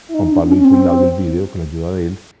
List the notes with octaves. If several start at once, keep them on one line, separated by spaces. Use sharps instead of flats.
E4
D#4
D4
C#4
C#4
C4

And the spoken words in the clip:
Juan Pablo hizo el audio y el video con la ayuda de él